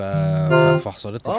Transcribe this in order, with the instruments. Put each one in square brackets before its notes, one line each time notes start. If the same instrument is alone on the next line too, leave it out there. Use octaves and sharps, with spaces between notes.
[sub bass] D#3
[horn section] C3 F4